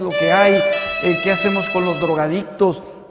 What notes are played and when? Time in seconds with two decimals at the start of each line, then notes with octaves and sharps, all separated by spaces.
0.11 D5
0.73 E5